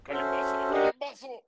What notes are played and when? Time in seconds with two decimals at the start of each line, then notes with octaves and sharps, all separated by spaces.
0.09 C#4 F#4 A4 C5 E5
0.69 D4 G4 A#4 D#5 F#5